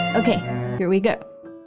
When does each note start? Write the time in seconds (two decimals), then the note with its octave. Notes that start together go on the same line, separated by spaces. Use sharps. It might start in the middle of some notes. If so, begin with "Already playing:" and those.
Already playing: A2 F3 F5
0.39 B2 G3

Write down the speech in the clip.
Okay, here we go.